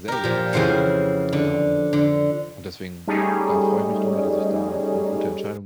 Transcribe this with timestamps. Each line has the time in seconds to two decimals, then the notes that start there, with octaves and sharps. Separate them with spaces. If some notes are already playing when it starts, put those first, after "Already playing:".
0.08 G4 A#4
0.24 A#2 F3
0.53 F2 C#3 E3 C5 F#5
1.33 D3
1.93 D3
3.08 G3 A3 C#4 D#4 G#4